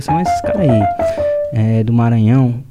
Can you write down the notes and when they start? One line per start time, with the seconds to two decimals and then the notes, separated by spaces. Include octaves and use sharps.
0.08 G#5
0.26 F5
0.44 D5
0.56 D5
0.69 E5
0.81 F5
0.99 E5
1.18 D5